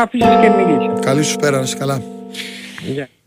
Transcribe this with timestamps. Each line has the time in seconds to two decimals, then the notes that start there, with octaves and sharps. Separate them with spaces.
0.21 G3 A#3 B3 A4